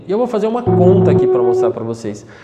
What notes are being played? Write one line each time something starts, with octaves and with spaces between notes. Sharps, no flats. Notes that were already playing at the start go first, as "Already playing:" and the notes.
A2 F3 F#4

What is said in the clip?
E eu vou fazer uma conta aqui para mostrar para vocês.